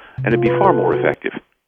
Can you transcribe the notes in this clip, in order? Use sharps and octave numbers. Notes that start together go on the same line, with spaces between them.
C3
F4
B4
A4
F#4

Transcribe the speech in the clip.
And it'd be far more effective.